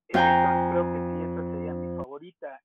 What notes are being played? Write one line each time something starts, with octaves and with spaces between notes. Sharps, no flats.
F2 F5 G5 G#5 A#5